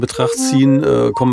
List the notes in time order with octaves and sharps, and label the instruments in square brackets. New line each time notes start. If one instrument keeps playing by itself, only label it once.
[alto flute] A#4
C4
C5
G#4
A#5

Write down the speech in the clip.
Betracht ziehen, äh, kommen